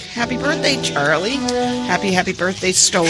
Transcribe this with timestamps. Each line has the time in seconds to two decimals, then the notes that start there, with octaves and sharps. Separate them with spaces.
0.16 E2 C3 E3 D4
0.44 D4
1.32 B3
1.60 D4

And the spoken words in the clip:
Happy birthday, Charlie. Happy, happy birthday, Stola.